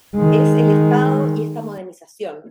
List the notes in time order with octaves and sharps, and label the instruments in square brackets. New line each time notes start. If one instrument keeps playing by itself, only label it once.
[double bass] D#3 G#3